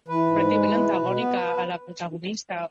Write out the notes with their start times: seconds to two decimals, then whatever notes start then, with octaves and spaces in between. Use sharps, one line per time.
0.08 E3 B4
0.26 G#2
0.45 G#3
0.63 E3
0.81 B2
0.99 B2
1.17 B3